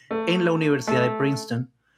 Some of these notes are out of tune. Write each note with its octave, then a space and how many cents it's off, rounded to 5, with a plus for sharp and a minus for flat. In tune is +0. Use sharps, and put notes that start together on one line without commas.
A3 +20
A3 -15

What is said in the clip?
en la Universidad de Princeton.